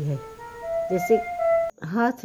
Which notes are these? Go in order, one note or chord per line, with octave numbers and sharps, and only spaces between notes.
A4
A#4
E5
F5
F5
E5